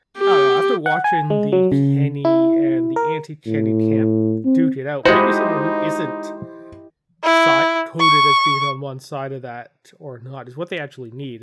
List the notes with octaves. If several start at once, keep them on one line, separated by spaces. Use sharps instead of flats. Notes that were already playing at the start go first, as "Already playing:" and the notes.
G4
F#5
G#5
G#3
F#3
C#3
E4
A#4
A2
C4
G#3 D#4 E4 F#4 G4 C5 D#5
E4
C#6